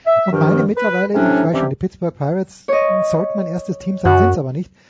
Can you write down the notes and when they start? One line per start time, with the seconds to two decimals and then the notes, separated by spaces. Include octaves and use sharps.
0.07 E5
0.32 G2 D#3 F3
0.77 B4
1.14 A2 C3 F#3 C#4 D4
1.53 G2 C3 E3 C4 C#4 G4
2.68 C#5 D#5
4.05 F#2 F#4